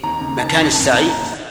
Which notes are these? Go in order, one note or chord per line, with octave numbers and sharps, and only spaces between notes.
D#2 A#5
C#3
D#3 A5
F#2
C4 A5
A5
A#2
A#5
C3 A#5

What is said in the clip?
مكان السعي